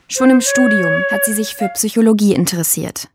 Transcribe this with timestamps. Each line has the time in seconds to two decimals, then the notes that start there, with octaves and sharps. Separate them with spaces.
0.16 C5
0.45 C#5
1.60 F5